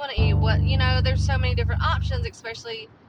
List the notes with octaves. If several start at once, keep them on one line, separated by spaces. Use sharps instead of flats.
D2 G2 D3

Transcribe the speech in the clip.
want to eat?" What you know? There's so many different options, especially